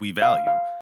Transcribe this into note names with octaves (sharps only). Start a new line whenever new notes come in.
F5
F5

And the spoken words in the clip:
we value,